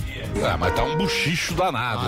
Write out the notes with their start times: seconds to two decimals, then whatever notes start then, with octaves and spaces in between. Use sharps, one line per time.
0.35 G#2 B2 A4
0.63 A#3 B3 A#4 B4
1.03 G3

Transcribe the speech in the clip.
Ah, mas tá um buchicho danado.